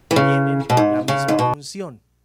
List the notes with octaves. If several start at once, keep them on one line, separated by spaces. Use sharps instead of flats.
E3
C#3
B2
G#2
C#3
G#2
B2